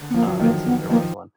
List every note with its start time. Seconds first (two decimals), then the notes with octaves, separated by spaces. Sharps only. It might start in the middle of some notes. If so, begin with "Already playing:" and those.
Already playing: D3
0.10 B3
0.14 F3 A#3
0.27 F#3
0.39 D#3 F3 A#3
0.65 B3
0.89 D#3 F3 A#3